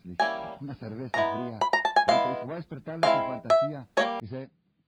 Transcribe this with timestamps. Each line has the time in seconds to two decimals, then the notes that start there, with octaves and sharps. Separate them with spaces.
0.20 G3 A#3 C#4 E4 G#5
1.14 E3 G#3 B3 E4 A#5
1.61 B5
1.73 A#5
1.85 A5
1.96 G#5
2.08 G#3 B3 E4 F5
3.03 G#3 C4 E4 F5
3.50 E5
3.97 G3 A#3 D#4 C#5